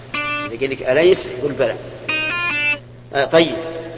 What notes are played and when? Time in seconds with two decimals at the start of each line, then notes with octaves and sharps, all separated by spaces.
0.15 D4
2.09 D#4
2.30 F4
2.51 D4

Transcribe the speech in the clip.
إذا قال لك أليس؟ قل بلى. آه طيب.